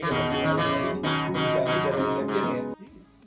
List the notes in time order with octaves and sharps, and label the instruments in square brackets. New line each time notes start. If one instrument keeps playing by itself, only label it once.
[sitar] E3
[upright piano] E2 [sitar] B2 D#3
[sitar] C#3 [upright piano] C#4
[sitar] D#3
[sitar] C#3 E3 [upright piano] C#4
[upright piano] F#3
[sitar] B2 D#3 [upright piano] C#4
[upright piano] F#3
[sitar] B2 D#3
[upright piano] F#3
[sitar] B2 D#3
[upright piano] F#3
[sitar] A#2
[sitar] G#2 [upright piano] C#3
[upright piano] G#3
[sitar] G#2
[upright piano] B3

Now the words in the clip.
udah nggak bisa ini lagi nih nggak bisa ngejar yang champion ya Iya.